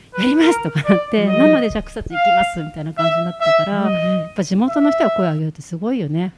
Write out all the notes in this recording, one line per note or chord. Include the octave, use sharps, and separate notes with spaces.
B4
A#4
D5
D#5
F5
E5
E5
D#5
E5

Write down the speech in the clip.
やりますとかなって、うん。生でじゃあ草津行きますみたいな感じになったから、やっぱ地元の人が声を上げるってすごいよね。